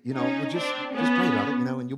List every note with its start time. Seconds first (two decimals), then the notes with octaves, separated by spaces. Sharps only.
0.15 C#4 D#4
0.55 C4 D4
0.94 B3 C#4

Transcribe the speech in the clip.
you know, well, just, just pray about it, you know, and you'll